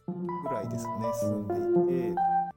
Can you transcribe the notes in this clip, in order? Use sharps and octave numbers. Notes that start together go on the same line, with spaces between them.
F3
B5
E5
A#2
B5
D5
G#2
F4
F3
G5